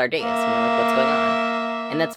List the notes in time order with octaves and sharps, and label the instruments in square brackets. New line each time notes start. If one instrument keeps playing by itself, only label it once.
[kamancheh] A#3 E5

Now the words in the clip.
our days, you know, like what's going on. And that's